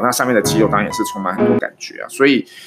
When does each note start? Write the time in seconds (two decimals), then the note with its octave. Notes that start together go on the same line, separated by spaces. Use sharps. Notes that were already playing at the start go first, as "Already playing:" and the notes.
Already playing: C#6
0.43 D#2 C#3 G#3
0.90 B5
1.38 A#2 G#3 B3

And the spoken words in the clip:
那上面的肌肉当然也是充满很多感觉啊，所以